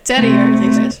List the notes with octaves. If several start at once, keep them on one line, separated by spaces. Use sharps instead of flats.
C3 A3 C4